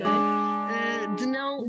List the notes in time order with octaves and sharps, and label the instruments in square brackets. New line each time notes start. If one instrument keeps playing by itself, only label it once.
[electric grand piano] G#3 D4 [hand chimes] G#5 D6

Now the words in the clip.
não é? sabemos. Ah, de, não,